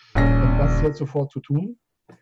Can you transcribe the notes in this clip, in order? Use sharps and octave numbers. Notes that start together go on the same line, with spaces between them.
D#1 A#1 C#4 A#6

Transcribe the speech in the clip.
Ähm, was ist jetzt sofort zu tun?